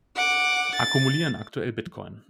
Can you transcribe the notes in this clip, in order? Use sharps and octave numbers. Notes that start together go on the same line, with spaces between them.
F#5 D6
A6